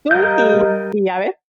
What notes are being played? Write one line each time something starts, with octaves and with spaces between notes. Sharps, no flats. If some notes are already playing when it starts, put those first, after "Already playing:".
G3 A#4 D#5 F5 G6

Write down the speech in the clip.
tú y, y a ver.